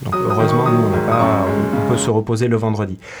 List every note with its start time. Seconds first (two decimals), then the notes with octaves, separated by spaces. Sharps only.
0.12 F#3 D#6
0.30 D#6
0.40 D#3
0.49 C#6
0.66 F#3 D#6
0.93 G#2
1.12 D#6
1.19 F#2 C#6
1.47 G#3
1.73 C#3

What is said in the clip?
Donc heureusement, nous, on n'a pas, on, peut se reposer le vendredi.